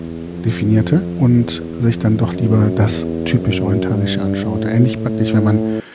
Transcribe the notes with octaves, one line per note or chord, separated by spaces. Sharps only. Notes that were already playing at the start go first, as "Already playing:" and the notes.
Already playing: E2
F2
E2
F2
F#2
E2
F#2
G2
A2
A2